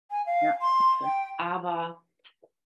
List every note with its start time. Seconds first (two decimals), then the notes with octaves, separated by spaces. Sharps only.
0.11 G#5
0.26 F5
0.61 C6
1.04 G5